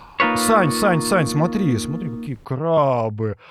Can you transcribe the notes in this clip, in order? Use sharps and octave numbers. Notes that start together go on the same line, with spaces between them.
A#3 D#4 F4 B4 C#5